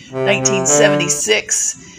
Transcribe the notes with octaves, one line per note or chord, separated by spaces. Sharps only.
C3
C3
D3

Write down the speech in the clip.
1976,